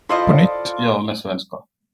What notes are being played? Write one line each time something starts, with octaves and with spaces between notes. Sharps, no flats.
E4 F4 A4 C5 D5 D#5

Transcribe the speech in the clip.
på nytt. Ja, med svenska.